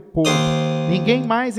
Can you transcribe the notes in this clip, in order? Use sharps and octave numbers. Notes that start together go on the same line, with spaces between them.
D#2 C5 D#6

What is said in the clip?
povo. Ninguém mais